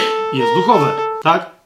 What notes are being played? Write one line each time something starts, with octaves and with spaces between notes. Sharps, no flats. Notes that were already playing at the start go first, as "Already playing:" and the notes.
Already playing: A4
A#4
A4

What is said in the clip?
jest duchowe. Tak?